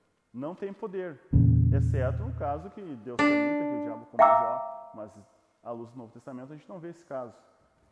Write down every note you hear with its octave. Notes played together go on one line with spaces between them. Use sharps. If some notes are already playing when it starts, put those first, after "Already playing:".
E2 A#2 C#3
D4
E5 F5 G5 A#5 D6 E6